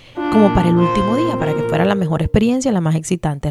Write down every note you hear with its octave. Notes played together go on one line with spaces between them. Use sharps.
D4 F4
A#2
A#2
A#2
F4 C5
A#2
A#2
C4
F3 A#4
A#2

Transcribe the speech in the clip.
como para el último día, para que fuera la mejor experiencia, la más excitante.